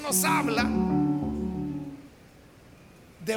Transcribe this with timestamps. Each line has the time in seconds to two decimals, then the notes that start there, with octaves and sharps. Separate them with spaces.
0.10 F#3
0.26 D3
0.42 C#4
0.58 D2
0.74 F#3
0.90 D3
1.06 C#4
1.22 D2
1.38 F#3
1.54 D3
1.70 C#4